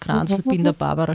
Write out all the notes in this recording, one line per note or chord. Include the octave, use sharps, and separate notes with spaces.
A3
G3
C4
D4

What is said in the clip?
Kranzelbinder, Barbara